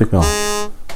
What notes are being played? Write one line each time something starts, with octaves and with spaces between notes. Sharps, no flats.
G#3